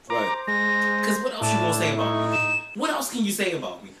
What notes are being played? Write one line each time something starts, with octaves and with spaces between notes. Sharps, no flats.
C5 A#5 D6
G#3 A#6
A2 D4 E4 A5
D#4 C#6
E7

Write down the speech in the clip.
Right. Cause what else you gonna say about me? What else can you say about me?